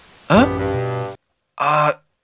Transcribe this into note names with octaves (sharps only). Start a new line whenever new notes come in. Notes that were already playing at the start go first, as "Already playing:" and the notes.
A1 F#2 F3 B3 C#4 G4
G2
B2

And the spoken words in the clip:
어? 아,